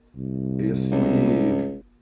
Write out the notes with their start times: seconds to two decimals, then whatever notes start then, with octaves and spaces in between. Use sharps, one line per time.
0.17 C2
0.92 C#2